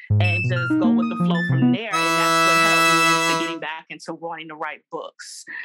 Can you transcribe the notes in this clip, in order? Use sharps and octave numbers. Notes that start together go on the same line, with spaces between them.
G#2
E7
B2
F6
D#4
A#3
D#6
F3
A6
C3
B3
E3 E5 E6